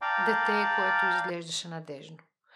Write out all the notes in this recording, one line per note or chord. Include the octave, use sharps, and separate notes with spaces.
D5 F5 G5 A5 A#5 D6